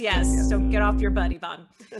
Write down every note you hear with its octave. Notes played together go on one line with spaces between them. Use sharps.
A1 C4